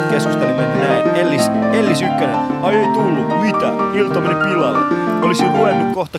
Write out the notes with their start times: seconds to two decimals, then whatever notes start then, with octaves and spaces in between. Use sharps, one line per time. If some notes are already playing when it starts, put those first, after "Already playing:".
Already playing: D#3 F3
0.09 A3
0.26 D#4
0.42 C4 D#5
0.58 D#3
0.74 G3 F5
0.89 D#4 D#5
1.05 F3
1.22 C4
1.38 A2 D#5
1.54 A3
1.62 D5
1.70 C4
1.86 D3 D#5
2.02 A3 G5
2.10 F5
2.18 D4
2.34 C4 A5
2.50 D3
2.66 A3
2.73 A5
2.82 C3 A#5
2.99 D#3
3.14 A#3
3.30 D#4 A#5
3.47 G3
3.54 D6
3.62 A#3
3.79 G3 D6
3.94 C3
4.10 D#3
4.26 D#4 D#6
4.40 G3 F6
4.51 D#6
4.59 C4
4.75 D4 D6
4.91 F3
5.07 A3
5.22 A#3 C6
5.39 D3 G5
5.54 G3 F5
5.71 A#2 G5